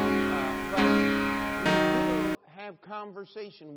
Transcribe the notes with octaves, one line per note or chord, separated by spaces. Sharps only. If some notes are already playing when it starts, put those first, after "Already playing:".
Already playing: G#2 G#3 C#4 F#4
G#2 G#3 C#4
D#3 F#3 D#4